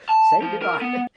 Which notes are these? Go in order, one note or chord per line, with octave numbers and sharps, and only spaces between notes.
A5
F3
A#4
B3